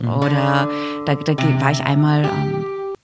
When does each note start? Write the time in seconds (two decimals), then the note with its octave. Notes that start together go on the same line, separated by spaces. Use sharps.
0.22 D3
1.38 C3
2.24 G4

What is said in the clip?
Mhm. Oder da, da war ich einmal ähm,